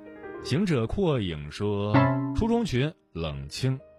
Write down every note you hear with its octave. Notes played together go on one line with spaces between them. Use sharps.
C3 C#4 E5 A5 B5 C6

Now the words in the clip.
行者阔影说：初中群冷清，